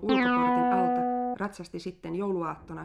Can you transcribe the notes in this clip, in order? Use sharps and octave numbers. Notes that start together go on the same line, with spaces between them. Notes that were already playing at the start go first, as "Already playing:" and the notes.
C4
B3